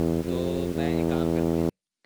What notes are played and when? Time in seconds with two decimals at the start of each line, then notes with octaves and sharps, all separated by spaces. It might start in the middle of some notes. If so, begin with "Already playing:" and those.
Already playing: E2
0.24 F2
0.74 E2